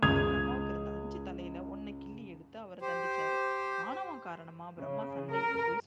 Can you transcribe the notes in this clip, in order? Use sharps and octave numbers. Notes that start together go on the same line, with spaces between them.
C#2 D#6 G#6 F7
G4 C5
C#3
A#4